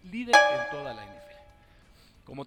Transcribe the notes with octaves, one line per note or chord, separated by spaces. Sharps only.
D5 G#5